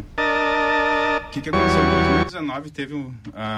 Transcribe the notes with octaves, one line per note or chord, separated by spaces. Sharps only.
D4 A#4 D#5 A5
E2 F#3 G3 C#5 C#6